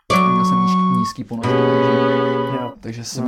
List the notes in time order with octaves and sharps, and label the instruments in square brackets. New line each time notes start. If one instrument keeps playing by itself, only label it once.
[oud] F#3 C#5 D5 [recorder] C#6
[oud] B2 [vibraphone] A#3 G4 G#4 [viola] B3 C#4 [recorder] B5